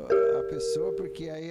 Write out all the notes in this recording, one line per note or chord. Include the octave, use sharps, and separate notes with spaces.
G4 A#4